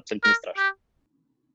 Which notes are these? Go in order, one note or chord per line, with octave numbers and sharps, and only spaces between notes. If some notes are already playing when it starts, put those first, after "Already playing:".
A#4
G4